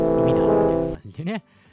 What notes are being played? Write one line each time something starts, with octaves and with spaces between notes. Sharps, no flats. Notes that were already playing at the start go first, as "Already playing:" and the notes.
Already playing: C3 E3 A3
G#3 G#4